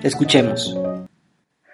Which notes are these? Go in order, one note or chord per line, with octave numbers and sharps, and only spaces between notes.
F#5
D#5
A#2 G#4 C#5
F#3 C#4
C#5
D#5